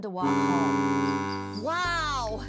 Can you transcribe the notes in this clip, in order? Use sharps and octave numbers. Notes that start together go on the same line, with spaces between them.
G2 C#3